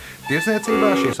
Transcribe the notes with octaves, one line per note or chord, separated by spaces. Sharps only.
A5
C#4 F#4 G#4 A#4 B4 D6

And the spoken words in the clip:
Tirzniecībā šīs